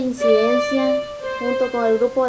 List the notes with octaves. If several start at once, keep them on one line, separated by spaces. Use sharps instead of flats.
D5
C5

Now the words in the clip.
incidencia junto con el grupo